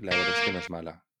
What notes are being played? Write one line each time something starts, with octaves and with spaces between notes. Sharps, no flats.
A#3